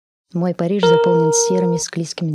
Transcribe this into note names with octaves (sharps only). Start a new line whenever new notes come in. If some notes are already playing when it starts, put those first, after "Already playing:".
A#4